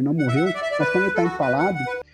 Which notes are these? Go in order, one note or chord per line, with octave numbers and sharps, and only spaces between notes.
F#5
E5
F#5
E5
D5
E5
D5
B4
A4
F#4
B4
F#5
F#5
B4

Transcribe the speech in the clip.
não morreu, mas quando ele tá empalado,